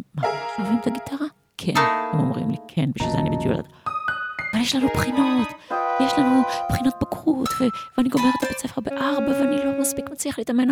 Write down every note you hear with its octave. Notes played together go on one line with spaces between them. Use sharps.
G#4 A#4 E5 F5
A3 A#3 D#4 E4 G#4 A4
A1 E2 A#2 C#3 F#3 D#5 A5 A#5
D#6
F#6
C7
D#4 G#4 A#4
D4 D#4 B5 D#6 G#6
F4 B4 C5 D#5 G5
E6
G#5 A5 B5
C5 D5
C#4